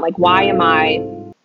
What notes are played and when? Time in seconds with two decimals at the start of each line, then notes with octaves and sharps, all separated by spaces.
0.19 C2 G#2 F4 A4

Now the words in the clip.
Like, why am I